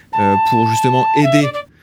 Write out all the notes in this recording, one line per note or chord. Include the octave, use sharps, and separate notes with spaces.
A5
E5
D5
D5